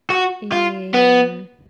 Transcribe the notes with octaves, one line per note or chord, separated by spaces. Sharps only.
F#4
F4
B3